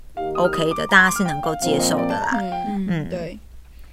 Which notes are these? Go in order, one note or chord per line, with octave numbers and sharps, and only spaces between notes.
D#3 A#3 D#4 G4 F5
D#6
F6
D#6
D6
A#5
C6
D6
F6
G5
F5
A#2 F3 C4 F5
D#5
D5
A5
A#5
F5
G5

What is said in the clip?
OK 的，大家是能够接受的啦。嗯嗯嗯，对，